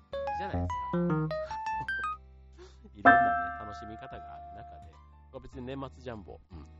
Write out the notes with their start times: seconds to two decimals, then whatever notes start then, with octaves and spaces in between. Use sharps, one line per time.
0.13 C#5
0.27 G#5
0.54 F2
0.70 B5
0.93 F3
1.10 D#3
1.31 D#5
1.51 A5
1.66 A5
1.88 G6
2.04 D#6
3.05 F5 D6 E6 G6 A6